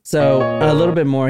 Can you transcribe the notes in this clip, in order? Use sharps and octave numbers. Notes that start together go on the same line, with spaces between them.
A#2 D#5
A#2 C#5
A#2 A#4